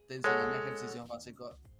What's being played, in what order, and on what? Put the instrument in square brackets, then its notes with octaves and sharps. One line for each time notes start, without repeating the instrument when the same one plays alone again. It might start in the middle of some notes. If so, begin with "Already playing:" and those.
[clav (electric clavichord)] G#3 [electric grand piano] A4 C#5 F#5